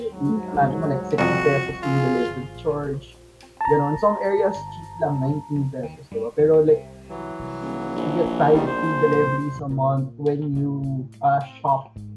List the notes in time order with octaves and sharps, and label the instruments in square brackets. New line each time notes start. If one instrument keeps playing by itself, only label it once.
[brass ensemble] G#2 F#3
[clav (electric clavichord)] C2 F2 [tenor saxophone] F#4
[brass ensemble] F3 G#4 [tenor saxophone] F4
[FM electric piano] A5 A#5
[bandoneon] E3 F#3
[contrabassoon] D#1
A#1
[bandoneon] E2 D#3 G3
[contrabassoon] A#1 [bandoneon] C5